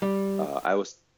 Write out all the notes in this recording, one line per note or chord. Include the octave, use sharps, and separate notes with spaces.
G3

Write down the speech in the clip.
Uh, I was